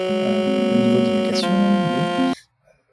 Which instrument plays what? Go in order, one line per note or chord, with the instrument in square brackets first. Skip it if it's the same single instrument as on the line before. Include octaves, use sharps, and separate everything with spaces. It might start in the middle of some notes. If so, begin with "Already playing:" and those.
Already playing: [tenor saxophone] F#3
[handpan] G#3
G#3
C4
A#3
G#3
A#3
[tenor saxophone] F#3
F3
[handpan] C4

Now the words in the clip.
euh, le niveau d'éducation, oui, euh,